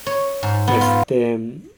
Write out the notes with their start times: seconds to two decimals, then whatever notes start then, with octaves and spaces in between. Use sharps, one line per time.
0.07 C#5
0.43 G#2
0.68 B3
0.81 F4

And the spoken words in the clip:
Este,